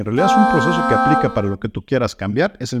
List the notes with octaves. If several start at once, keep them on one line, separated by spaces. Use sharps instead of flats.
A#3 C4 G5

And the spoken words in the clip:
En realidad es un proceso que aplica para lo que tú quieras cambiar, es el